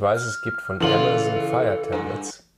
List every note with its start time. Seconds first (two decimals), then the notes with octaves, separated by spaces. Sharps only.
0.14 F6
0.80 C#3 E3 F4 A4 F#7
1.92 G2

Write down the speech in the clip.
weiß, es gibt von Amazon Fire Tablets.